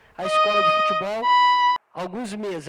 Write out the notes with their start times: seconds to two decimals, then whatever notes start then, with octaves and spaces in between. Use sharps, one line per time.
0.24 D#5 D#6
1.24 B5